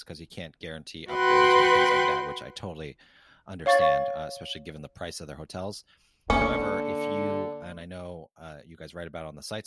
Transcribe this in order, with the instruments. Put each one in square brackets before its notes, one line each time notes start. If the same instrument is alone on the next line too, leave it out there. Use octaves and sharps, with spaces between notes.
[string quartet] F#4 B4 G5 B5 C6 F#6
[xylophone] C#5 F5 C#6 A6 F#7
[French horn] D3 [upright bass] A#3 [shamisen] C#4 [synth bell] C#7